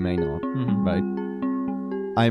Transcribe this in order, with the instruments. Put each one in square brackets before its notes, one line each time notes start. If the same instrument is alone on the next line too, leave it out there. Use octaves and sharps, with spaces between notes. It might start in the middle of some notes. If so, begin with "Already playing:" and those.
Already playing: [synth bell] F4
G#4
C4
G3
F4
G#4
C4
G3
G4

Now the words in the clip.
may not, Mm-hmm. right? I